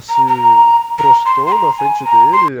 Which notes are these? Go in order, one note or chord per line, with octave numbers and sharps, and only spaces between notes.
A#5
A#5
A#5
C6
C6
A#5
G#5
A#5
C6